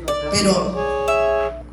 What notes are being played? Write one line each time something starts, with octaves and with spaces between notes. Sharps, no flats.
D5
G#4 C#5
E5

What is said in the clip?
pero